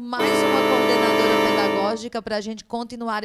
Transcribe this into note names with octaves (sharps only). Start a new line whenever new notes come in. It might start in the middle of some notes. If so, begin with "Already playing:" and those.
G#2 C3 E4 A4 D5 A#5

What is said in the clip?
mais uma coordenadora pedagógica para a gente continuar